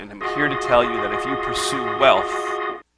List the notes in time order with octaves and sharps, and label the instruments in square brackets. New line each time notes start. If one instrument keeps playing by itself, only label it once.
[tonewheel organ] F4 F#4 G#4 D#5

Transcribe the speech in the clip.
And I'm here to tell you that if you pursue wealth,